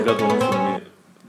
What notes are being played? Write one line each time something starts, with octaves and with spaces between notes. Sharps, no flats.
C#4
C#4
B3
C4
C#4